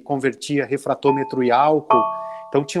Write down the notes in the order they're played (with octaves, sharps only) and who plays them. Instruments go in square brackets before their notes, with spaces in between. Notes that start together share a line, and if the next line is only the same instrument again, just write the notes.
[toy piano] A5
E5 A5 C#6 D6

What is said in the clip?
convertia refratômetro e álcool. Então tinha